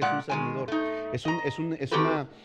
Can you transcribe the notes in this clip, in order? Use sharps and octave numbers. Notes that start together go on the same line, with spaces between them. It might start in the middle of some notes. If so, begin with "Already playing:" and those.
A#2 G#3 D5 F#5
D#3 G#3 G#5
A3 D#4
D#5 A#5
D#3 C4 F#4 G4 A4 B4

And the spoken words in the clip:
es un cernidor. Es, un, es, un, es una,